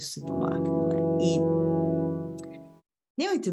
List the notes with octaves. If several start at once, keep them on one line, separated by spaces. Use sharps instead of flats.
C#2 F#2 E3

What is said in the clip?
su se pomaknule. I nemojte